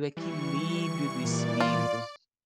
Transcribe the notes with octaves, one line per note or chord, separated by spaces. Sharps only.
E3 G3 C#6
A#2 D5
F4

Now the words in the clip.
o equilíbrio do espírito.